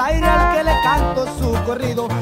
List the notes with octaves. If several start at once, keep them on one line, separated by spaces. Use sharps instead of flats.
F4
A#5
F3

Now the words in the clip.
aire al que le canto su corrido.